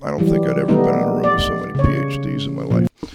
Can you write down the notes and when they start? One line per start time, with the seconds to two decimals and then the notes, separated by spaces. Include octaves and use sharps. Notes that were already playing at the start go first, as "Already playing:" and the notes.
0.18 E3 F#3 G3
0.68 D#3 G3 A3 B3 D#4
1.24 D5
1.75 C#3 C#5
2.70 A#2 F3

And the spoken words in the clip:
I don't think I'd ever been in a room with so many PhDs in my life.